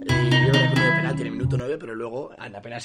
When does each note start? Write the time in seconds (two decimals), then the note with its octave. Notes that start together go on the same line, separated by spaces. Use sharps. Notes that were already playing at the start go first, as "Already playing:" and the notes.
Already playing: C#4
0.09 C3 E4
0.31 D#4
0.43 D#3
0.53 D#4
0.76 F#3 E4
1.10 C#4
1.43 C3